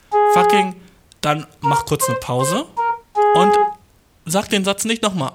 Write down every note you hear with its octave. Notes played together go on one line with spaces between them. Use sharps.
G#4
A#4
C5
C5
A#4
G#4